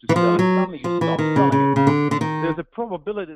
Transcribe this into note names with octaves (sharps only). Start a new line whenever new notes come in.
E3
F3
F#3
F3
E3
D#3
C#3
C#3
C#3
D3
D3
D#3